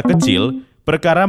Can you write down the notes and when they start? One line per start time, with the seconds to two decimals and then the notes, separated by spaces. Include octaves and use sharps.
0.05 B3
0.13 E3
0.22 C4